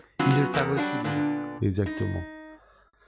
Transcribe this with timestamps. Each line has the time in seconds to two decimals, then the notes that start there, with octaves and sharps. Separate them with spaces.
0.19 F#3 B3 C#4 D#4 F4 F#4
0.54 E2 B3 A4 A#4
0.76 F#3 G3 D4 F4 F#4
1.04 A#2 D3 B3 D4
1.86 D#4